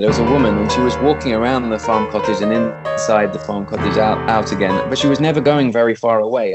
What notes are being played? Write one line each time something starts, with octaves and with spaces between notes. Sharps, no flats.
D#2 D3 G3 A#3
B4
A#4 C5
B4 C#5
A#4
A4 B4
B4
A#4 C5
D#5
C5 D5
C#5 D#5
E2 C3 E3 A3
B4 C#5
C5 D5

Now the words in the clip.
There was a woman, and she was walking around the farm cottage and inside the farm cottage out, out again. But she was never going very far away.